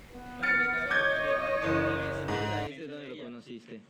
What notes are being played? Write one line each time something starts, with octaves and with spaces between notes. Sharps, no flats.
B3
F6 A6 C#7
C#5 D#5 D6 G6 G#6
F#1 E3
G#2